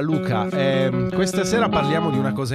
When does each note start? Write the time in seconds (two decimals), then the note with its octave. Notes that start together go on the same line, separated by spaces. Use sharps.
0.12 F#3
0.32 F#3
0.52 F#3
0.73 F#3
0.93 F#3
1.12 F#3
1.33 F#3
1.53 G#2
1.73 F#3 G#4
1.93 G#2
2.13 G#2